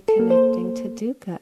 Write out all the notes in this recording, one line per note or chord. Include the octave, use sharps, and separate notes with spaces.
A4
A#3
C5